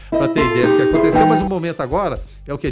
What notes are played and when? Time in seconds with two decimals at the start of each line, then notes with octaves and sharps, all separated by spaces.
0.12 E4 D#5
0.37 F4 A4
0.63 D#4 G4
0.94 E4 G#4 C5
1.12 E3 D#4 G5